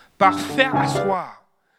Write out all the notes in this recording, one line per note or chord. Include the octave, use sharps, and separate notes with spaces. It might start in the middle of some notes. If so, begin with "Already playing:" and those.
G2 E6
D3
G#1 C#2 C#4 G#5
G#4 B4 D5 F5